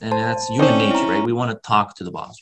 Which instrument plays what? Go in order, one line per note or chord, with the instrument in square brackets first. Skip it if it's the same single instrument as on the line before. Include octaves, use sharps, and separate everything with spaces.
[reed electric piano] C5 [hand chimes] A5
[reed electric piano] C4 D5 G5 [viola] C#4 [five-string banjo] D#4 C5
[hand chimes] E4 A#5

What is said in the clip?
And that's human nature right? We want to talk to the boss.